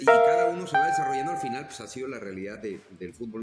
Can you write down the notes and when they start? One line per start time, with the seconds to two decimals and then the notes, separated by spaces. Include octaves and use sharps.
0.08 A#4 E5 F5
0.75 G5